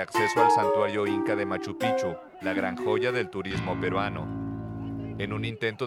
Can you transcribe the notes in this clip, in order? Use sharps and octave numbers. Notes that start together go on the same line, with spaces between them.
F4 A5 C6 A#6 C#7
D#4 A4 A#4 G#5 A#5
G#4 C#5
D4 E4 G4
C4 C5 F#5
D4
B3
F#4
F#4
A1 F#2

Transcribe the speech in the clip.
acceso al santuario inca de Machu Picchu, la gran joya del turismo peruano. En un intento